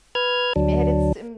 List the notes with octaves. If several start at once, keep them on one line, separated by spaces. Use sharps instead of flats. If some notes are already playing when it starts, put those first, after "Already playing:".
B4 F6 G#6
D2 F#3 D4